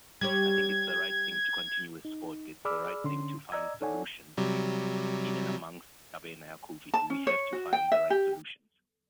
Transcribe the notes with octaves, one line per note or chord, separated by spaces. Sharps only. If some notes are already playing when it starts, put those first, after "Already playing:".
G3 G4 C#5 G#6
D#4
G#4 D5 B5 D6 E6 F6
D3 C#4 C6
D5 D#5 A#5 E6 G#6
D#4 A4 C#5 D5 F#5 G#5
C3 F#3 G3
A5
C#4
C#5
F#4
G5
E5
G4